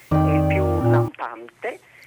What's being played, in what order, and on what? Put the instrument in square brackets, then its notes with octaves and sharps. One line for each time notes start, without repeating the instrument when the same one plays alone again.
[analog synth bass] F2 [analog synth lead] D#3 [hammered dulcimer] D5 G5
[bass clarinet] A#2 [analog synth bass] C4